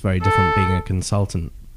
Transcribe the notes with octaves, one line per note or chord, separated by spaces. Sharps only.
A4